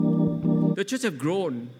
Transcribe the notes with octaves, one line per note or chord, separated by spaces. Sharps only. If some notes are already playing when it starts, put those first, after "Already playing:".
Already playing: E3 G3 A#3 D4
E3 G3 A#3 D4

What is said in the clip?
the church have grown.